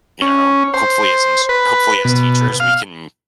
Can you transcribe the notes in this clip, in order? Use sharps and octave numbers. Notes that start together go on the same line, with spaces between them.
C#4
C5
B4
B2
F5